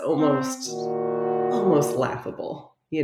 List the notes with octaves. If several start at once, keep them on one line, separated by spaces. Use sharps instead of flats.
C4
A#2 D#3 F#4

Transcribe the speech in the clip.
almost almost laughable. You